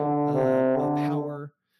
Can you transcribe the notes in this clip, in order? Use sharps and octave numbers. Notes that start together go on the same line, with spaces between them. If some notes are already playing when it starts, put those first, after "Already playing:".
Already playing: D3
C3
D3